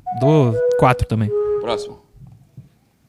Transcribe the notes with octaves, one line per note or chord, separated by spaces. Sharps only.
F#5
E5
E5
B4
G#4